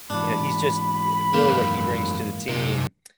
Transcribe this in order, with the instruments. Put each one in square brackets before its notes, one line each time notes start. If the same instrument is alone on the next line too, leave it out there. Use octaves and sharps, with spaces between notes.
[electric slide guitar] G#2 E3 [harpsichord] D4 [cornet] B5
[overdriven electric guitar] F#2 D#3 [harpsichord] A#3
[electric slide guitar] F#2 D#4 [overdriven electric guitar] C3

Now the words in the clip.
you know, he's just really what he brings to the team